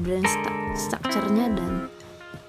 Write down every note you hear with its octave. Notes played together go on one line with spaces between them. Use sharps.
D3 G#3 A4 A#4
C4 E4